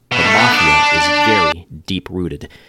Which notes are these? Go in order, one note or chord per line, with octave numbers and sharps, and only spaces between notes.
B2
A3
B3
D4